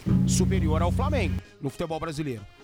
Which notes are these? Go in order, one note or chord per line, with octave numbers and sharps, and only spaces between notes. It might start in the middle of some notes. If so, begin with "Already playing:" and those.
C2 F#2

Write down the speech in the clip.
superior ao Flamengo no futebol brasileiro.